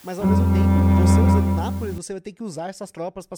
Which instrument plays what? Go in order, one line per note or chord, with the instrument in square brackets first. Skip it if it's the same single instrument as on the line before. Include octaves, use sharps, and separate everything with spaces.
[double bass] F2 G3